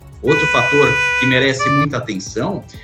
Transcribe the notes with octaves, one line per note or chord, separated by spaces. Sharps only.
B4
D5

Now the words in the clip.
Outro fator que merece muita atenção